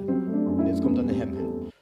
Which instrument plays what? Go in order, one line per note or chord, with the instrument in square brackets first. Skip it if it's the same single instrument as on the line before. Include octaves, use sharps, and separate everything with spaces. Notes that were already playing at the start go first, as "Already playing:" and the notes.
Already playing: [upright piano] G3
F#3 C4
A3
D4
F#2
E4
A3
E2 B3
G3
C4
G3
A4
E2